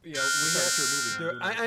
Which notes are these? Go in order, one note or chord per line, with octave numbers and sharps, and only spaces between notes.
C4 F6 F#6 G7